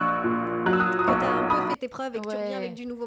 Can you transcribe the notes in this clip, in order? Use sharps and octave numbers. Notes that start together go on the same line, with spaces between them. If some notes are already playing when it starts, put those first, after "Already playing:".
Already playing: A#1 C#6 E6 F#6
A#2
F#3 F#6
E6
D#6 F#6
D#6
B1 C#6 E6
B5 D#6